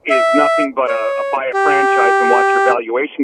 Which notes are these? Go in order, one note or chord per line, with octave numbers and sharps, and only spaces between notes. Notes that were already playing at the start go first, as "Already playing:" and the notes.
E5
C#5
G4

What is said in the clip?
is nothing but a, a buy a franchise and watch your valuation